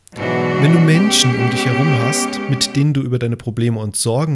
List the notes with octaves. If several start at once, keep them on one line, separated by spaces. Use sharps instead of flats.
G#2 B2 E3 F#3 D4 F#4
G#3 B3 C#4 G4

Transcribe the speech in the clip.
Wenn du Menschen um dich herum hast, mit denen du über deine Probleme und Sorgen